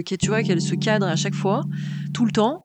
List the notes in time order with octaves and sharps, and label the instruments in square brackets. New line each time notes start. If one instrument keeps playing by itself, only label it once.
[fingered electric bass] D3 F#3 G#3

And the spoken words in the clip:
tu qu'elle se cadre à chaque fois, tout le temps.